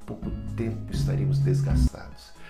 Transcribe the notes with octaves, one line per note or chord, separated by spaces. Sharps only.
G#1
C#3
B1 G#2